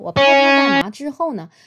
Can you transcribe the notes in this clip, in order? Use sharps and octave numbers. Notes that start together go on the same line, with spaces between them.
C#4